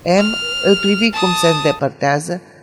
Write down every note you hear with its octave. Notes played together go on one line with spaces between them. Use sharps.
F6
A5 D#6